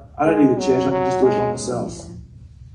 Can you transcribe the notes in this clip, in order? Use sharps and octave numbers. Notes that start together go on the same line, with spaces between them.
G#3
F#3
F#3
G#3